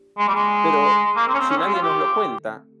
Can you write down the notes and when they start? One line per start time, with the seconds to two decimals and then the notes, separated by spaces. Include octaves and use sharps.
0.18 G#3
0.28 G3
0.34 G#3
1.16 A#3
1.28 C4
1.34 C#4
1.38 C4
1.49 C#4
1.57 C4
1.65 G#3
1.74 F4
1.82 G4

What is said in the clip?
pero si nadie nos lo cuenta,